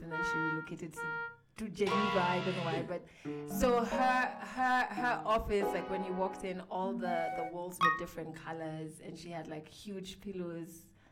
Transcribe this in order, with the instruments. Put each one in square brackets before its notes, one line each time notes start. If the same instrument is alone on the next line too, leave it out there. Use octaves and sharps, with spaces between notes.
[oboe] A#4
A#4
[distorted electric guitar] C#2 [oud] G3 A#4 [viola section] E5 F5 [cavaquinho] G5 B5 C#6
[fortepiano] D3
[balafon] G3 A#3
[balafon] A#3 [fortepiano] C#5 D#5 A#5
[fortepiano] D#3 [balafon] F#5
[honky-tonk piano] C4 D#4 F#4 G#4 B4 F#5
[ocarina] A#3
[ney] F#5
[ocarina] C5
[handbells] C#6 D#6 A#6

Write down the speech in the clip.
and then she relocated to, to geneva. I don't know why but so her her her office, like when you walked in, all the the walls were different colors, and she had like huge pillows